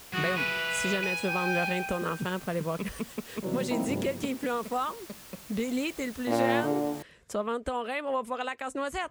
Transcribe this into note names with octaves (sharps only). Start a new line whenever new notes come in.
F#3 F#4 G#4
B4 E5 G#5
G#5
G5
C3 E3 F#3 G3
A#3 C4 D#4 E4
G2 C3 F3 G3 A3
A#2
D3